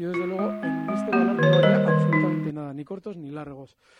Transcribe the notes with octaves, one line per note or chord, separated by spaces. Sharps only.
F4
G#3
C4
G#3
A#3 G4
D#3 C#5
C5
G3 A#4
D#3
D#4